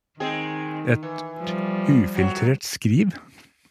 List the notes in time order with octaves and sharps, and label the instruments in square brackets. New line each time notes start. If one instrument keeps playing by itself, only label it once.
[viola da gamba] D#3 [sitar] G#3 C4 G#4
[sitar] E3
[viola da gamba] F3 G3
[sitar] A2 F#3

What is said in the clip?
et ufiltrert skriv